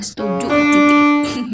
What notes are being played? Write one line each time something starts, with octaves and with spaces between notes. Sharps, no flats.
C#3
D4